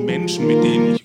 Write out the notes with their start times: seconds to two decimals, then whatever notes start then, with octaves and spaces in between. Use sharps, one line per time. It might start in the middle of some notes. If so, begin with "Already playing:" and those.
Already playing: G3 G#3
0.09 F3
0.39 D#3 G3 A#3 F4 A#4
0.62 F3